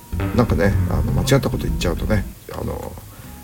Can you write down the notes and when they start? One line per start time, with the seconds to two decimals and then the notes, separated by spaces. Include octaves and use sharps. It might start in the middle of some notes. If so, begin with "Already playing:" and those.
0.12 F2
0.19 G2
0.34 G2
0.49 F2
0.64 A2
0.72 G2
0.79 F2
0.93 A#2
1.08 C3
1.53 D3
1.68 E3
1.82 G3
1.97 G3
2.12 G3